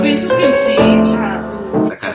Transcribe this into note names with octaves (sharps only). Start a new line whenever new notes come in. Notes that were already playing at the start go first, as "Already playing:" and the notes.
Already playing: A2 F#3 A3 C#5
C5
C#5
C#5
C#5
D2 C3 F3 A3 D5
C3 D#3 F#3 A3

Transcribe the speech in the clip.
pienso que en sí la, el La carne.